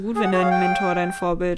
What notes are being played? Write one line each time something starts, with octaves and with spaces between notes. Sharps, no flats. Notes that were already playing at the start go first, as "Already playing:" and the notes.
G#4
F#5
C#5
F5
G5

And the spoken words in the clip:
gut, wenn dein Mentor dein Vorbild